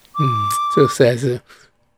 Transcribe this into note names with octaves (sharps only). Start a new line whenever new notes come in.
D6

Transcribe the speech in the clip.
嗯，这个实在是